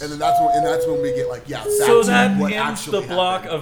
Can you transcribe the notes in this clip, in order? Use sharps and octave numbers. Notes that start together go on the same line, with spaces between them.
F5
B4
G#4
G3